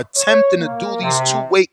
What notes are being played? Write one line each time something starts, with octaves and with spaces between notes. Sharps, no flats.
C#5
A#3
C3